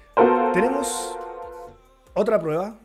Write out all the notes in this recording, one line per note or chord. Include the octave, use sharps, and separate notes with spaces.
B3 F4 F#4 A4 A#4 C5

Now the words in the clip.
tenemos otra prueba.